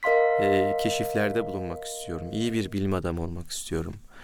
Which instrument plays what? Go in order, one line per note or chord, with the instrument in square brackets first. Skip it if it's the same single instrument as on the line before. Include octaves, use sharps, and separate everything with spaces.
[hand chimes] A#4 D#5 F5 C6 B6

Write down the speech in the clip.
e, keşiflerde bulunmak istiyorum. İyi bir bilim adamı olmak istiyorum.